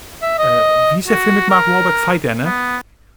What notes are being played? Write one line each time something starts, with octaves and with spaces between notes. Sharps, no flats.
E5
D#5
F#4
A#4
B3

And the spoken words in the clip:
Äh, wie ist der Film mit Mark Wahlberg? Fighter, ne?